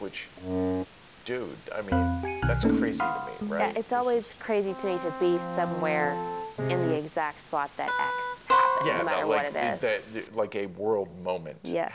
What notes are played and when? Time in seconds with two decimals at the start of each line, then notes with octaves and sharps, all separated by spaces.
0.38 F#2
1.92 F2 C4 F5 B5 F#6
2.23 G4 G#5 C#7 D#7
2.42 B1 B2 D#3 G#5 F6 F#6
2.63 A3 A#3 C#4 D#4 A4
3.00 F5 F#5 B5 C6 D#6 F6
3.41 G#3
4.69 C4
5.27 F3
6.00 A4
6.58 C3 G#3
7.88 B4
8.50 C5 F#5 B5 C#6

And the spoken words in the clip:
Which, dude, I mean, that's crazy to me, right? Yeah, it's This always is- crazy to me to be somewhere in the exact spot that X happened, yeah, no matter that, what like, it is. that- like a world moment yes.